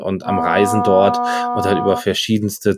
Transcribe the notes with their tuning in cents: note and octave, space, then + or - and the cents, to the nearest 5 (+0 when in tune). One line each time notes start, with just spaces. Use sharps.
B3 -30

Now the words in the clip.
und am Reisen dort und halt über verschiedenste